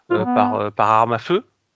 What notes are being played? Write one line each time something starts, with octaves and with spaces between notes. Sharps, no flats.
F4
F#3
B3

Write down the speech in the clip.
par, par arme à feu,